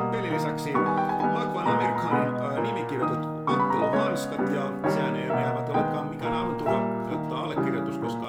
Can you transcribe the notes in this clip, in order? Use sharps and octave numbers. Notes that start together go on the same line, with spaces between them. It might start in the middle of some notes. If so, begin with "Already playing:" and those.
Already playing: B2 G3 A#3 D#6
D#3 A#3
D#3 G3 B3 C#6
G#5
G5
G#5
D#3 G3 B3 G#5
A#2 G#3 B3 A#5
G#5
A#5
B2 G#3 B3 B5
A#2 A#3
D#3 A#3 D#6
C#3 G3 B3 C#6
B5
A#5
D#5
C#3 G#3 B3 C#5
C#3 G3 B3
D#3 G3 A#3 C#5
B2 A#3 E5
D#3 G#3 B3 G5
A#2 A#3
A#2 G3 A#3 E5
D#3 A#3
C#3 E3 G3
A#2 A#3